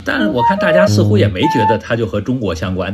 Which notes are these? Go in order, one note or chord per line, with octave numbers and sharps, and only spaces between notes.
D#4
A#5
D#5
G#2
A5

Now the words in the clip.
但我看大家似乎也没觉得它就和中国相关。